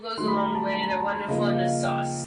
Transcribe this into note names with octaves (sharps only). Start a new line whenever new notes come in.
D#3 F#3 A3 C6
B5
A#5
A5
A5
A#5
A5
A5
C#3 F3 A#3 D#4 D#5
F5
G5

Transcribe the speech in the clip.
goes a long way. They're wonderful in a sauce.